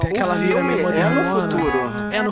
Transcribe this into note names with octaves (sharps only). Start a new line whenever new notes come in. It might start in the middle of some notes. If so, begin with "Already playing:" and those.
G#3
C#4 G#4
G#3
C#4 G#4
G#3
B3 G#4 C#5
G#3
B3